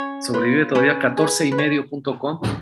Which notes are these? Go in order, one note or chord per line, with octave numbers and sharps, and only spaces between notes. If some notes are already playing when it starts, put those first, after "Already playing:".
Already playing: C#4 C#5
F4 B4
C#4 B4
G#4 B4
B4
C#4 C#5